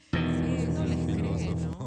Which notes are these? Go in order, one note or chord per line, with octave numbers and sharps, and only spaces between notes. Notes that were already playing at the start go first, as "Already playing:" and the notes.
E2 B2 D#3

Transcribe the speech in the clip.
El Sí, filósofo. uno el les cree, filósofo.